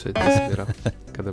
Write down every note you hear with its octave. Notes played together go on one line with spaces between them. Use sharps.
A3
F#3
C#4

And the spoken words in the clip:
сегодня собирал, когда